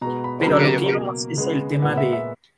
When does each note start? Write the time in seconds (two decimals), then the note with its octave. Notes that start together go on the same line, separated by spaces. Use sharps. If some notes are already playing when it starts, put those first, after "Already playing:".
0.01 B2 G#3 B3 A#5
0.24 B5
0.43 B5
0.47 C#3 F#3 A#3 A#5
0.92 B2 A#3
1.37 C#3 G#3 B3
1.82 A#2 G#3 B3 F#5
1.97 E5
2.13 E5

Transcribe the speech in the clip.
Pero lo que íbamos es el tema de,